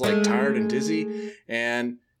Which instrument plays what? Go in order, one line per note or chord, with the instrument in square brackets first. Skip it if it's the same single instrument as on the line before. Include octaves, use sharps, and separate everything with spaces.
[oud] G#3 A3